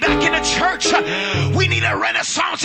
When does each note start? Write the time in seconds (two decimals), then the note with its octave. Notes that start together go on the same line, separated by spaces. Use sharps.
0.05 G1 B3 D4 G#4 F6
0.85 D#4 E4 G#4
1.34 G2 C#3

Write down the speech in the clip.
back in the church. We need a renaissance